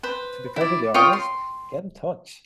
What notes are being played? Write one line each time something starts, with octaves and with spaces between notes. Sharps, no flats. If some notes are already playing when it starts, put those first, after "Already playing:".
B4 C5
E4 D5
F4 C#5 G5 D#6
C6